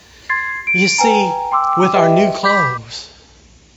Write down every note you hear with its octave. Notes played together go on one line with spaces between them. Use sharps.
C6 G#6 A6 C7
D7
B4 G5 G#5 A#5
G5 C6 D6 E6
G4 B4 D#5 E5 G5
B5 D6 G6 B6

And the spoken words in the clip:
You see, with our new clothes,